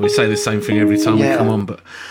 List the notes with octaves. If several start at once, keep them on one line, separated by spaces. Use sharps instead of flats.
G#4
D#4
E4
G4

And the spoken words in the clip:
We say the same thing every time we come on, but